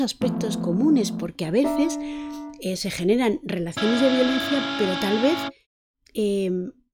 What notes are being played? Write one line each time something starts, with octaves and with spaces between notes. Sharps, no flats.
E3 F3 A3 B3
D4 E5 A#5
C#4 E4